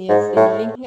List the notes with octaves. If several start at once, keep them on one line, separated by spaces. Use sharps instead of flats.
G#2
A2